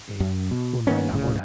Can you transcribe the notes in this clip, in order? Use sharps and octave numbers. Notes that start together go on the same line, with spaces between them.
F#2
B2
D#3 A#3 B3 C#4
D1 A2 C#3